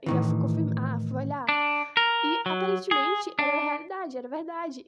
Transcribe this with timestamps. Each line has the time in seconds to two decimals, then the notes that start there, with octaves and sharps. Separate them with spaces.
0.06 A2 D#3 E3
1.49 D4
1.97 A#4
2.46 F#3
2.91 G#4
3.39 D4